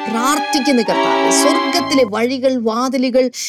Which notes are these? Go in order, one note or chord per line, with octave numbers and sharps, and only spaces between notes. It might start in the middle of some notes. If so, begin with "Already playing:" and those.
Already playing: D4 G4 A5
G#5
C#4 E4 G4 A#5
C6